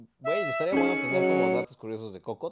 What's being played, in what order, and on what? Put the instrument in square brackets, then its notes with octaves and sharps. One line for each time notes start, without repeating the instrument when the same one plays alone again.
[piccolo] E5
[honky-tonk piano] C#4 D#4 G#4 [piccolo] C#7
[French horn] F#3